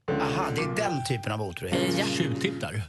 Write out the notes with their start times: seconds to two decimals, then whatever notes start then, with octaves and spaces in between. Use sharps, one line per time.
0.08 C#2 D3 C#4
0.58 B1 A#2 D6
0.85 G5
1.72 G2 A#2 C#3